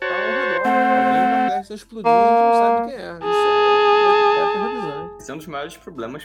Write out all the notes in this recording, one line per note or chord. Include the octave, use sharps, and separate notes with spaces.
F#4 C5 C#5 A5
A3 C4 F#5
A#3
G#4 A5